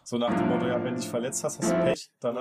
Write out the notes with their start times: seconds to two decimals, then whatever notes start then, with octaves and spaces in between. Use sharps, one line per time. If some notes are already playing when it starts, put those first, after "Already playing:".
0.28 A2 F3 A#3 D4
1.62 F3 A3 C4 E4